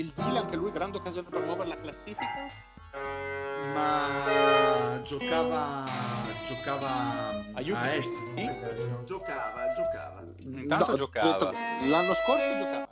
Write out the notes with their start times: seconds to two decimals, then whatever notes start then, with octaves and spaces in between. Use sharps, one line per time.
0.18 E2 G3 F4 D#5 G5 E6
1.32 D#4 F#4 A4 A#4 D#5 E5
2.18 G5 G#5 A#5 B6 C7 F7
2.94 C#3
4.25 A4 D#5 G#5
5.21 B3
5.87 C#2
6.25 E4 E5
6.82 C#4
7.10 D#5
7.67 E3
7.82 F4
7.94 F4
8.12 F4
8.26 B2
8.37 F#5
8.50 G4
8.66 A#4
8.77 B2
9.20 E5
11.52 A#3
11.83 E5
12.38 C#4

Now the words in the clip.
il deal, anche lui, grande occasione per muovere la classifica. Ma giocava giocava Aiuti. a est, Sì. hai detto? Giocava, giocava. Intanto No, giocava. l'anno scorso giocava